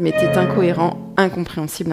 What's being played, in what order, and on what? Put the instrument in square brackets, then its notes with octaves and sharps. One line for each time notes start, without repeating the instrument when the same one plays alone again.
[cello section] F2 C#3 F3 A3 D#5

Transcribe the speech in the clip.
m'étaient incohérents, incompréhensibles,